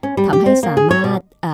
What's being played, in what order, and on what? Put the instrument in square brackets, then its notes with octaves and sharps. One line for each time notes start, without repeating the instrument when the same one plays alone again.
[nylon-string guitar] C#4
G3
G4
C4
A#3
G#4
C#5
B2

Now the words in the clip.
ทำให้สามารถ